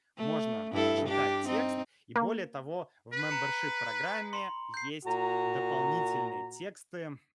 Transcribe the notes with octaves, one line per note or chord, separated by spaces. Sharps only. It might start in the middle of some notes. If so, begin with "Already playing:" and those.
A3
G2 E4 A4
D4 G4
C4 D#4
A#3
B4
A#5 C#7
B5 C6
G6 C7
A#2 F#4 A#5